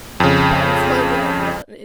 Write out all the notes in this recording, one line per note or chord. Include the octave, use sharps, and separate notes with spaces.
F2 C#3